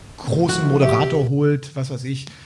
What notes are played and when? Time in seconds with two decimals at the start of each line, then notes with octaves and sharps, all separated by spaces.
0.15 D#3 F3 A3
0.49 F#4
0.82 C3 G4 E5